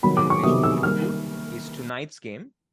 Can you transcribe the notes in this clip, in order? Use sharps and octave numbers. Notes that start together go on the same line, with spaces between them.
C3 D#3 F#3 B3 D#4 B5
D6
C#6
C3 D#3 F#3 B3 D#4 D#6
E6
D#3 G3 A#3 D#4 F6